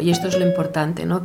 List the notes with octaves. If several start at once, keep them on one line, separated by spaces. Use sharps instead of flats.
F#5
D5
C#5